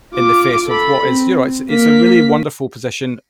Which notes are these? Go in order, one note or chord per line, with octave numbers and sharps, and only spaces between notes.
F4 D6
A4 B5
C4
A#3 B6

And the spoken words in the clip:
in the face of what is you know it's it's a really wonderful position.